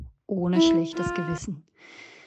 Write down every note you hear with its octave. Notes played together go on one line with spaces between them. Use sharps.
E4
F4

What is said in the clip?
ohne schlechtes Gewissen.